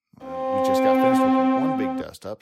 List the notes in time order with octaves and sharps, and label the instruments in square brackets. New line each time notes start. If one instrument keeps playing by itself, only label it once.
[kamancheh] C4